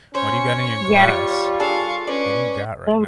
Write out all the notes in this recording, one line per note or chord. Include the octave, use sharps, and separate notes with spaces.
C#4 C5 C#5
G3 F4
D4 G#4 A4 F5 C#6
C#4 B4 D5